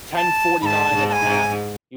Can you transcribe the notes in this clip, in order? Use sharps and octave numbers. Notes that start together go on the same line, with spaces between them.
A5
G#2 A5 B5
G#2
A5
G#5
G#2